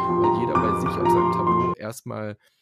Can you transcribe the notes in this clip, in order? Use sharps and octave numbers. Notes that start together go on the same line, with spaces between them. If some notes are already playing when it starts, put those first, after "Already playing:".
Already playing: F2 G5 C6
F3
A#5
F2 D6
D6
F3 A#5
C6
F2 C6